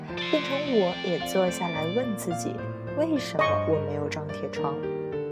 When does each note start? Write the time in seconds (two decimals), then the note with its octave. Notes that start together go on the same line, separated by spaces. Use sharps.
0.18 D5 C6
3.39 D#5 C#6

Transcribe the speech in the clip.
变成我也坐下来问自己：为什么我没有装铁窗？